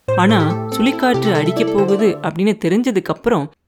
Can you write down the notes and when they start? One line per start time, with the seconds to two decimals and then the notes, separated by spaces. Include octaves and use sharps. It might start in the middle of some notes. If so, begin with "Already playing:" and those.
0.08 A2 C5
0.29 A2 A4
0.40 G4
0.50 A3 A4
0.72 C4 A4
0.86 A4
0.93 E4
1.00 A4
1.14 C3 G4
1.25 A4
1.35 G3 A4
1.46 E5
1.56 E4 D5
1.67 A4
1.78 D3 C5
1.88 D5
1.99 D3 E5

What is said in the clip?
ஆனா சுழிக்காற்று அடிக்க போகுது அப்படின்னு தெரிஞ்சதுக்கு அப்புறம்